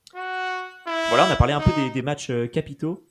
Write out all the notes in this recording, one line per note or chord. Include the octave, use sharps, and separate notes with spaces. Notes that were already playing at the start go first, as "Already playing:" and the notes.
F#4
E4
D#4